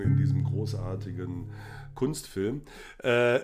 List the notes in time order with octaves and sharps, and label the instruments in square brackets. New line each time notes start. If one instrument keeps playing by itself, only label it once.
[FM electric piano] G#2 C#3